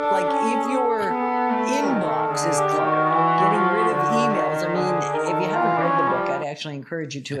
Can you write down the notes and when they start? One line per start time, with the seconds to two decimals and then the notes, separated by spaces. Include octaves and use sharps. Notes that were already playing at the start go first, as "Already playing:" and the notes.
Already playing: D4 A4
0.28 C#4
0.64 G#4
0.70 A4
0.97 A4
1.09 B3
1.15 G#4
1.23 A4
1.50 A3 B4
1.77 A#4
1.91 D#3 A#4
2.05 A4
2.31 D3 G#4
2.58 G4
2.72 D#3
2.85 F#4
3.12 E3
3.53 F3
3.92 D3
4.33 D#3
4.74 D3 G#4
5.14 D#3 A#4
5.27 A4
5.40 A#4
5.55 E3 F4
5.78 D4
5.82 C#4
5.96 F3
6.08 G3